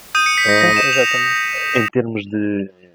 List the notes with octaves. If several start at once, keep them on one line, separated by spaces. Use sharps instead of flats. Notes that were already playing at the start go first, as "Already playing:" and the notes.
D#6 G6 D#7
C#7
B6
A#6
A#6
E7
F7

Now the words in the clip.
sim, Eh, exatamente. em termos de,